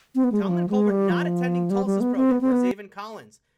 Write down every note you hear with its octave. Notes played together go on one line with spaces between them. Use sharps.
C4
B3
G#3
G3
F3
G#3
G3
F3
G3
G3
B3
C4
B3
C4
B3